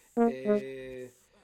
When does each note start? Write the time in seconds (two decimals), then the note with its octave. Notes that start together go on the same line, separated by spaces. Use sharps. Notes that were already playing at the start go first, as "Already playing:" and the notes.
0.17 A#3
0.46 G#3